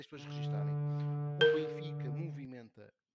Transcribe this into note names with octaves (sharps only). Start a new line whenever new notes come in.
D3
A#4